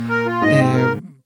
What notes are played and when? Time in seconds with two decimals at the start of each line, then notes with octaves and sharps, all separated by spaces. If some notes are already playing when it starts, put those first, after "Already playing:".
Already playing: A#2
0.09 A#4
0.26 F4
0.42 G#2 D#5
0.58 C4
0.75 A#4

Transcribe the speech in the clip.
Eh,